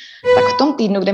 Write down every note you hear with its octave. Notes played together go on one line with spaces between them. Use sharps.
B4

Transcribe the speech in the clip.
tak v tom týdnu, kde